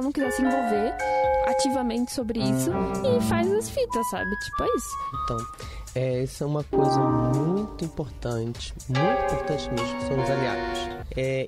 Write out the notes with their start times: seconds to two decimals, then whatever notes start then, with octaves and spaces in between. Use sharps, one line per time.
0.19 G#4 C5 A6
0.43 D4 F5 B5
0.67 F#5
0.99 C5 G#5 G6 C#7
2.38 C3
2.70 F#2 G3
3.03 A2
3.90 B5
4.18 G#6
4.53 D6
4.90 C#6
5.13 D#6
6.73 A#2 D3 C#4 D#4 F4 G4
8.95 G4 G#4 C5 C#5 G5
9.40 B3 C#5
9.77 A#5 C#6
10.18 F4 F#4 A#4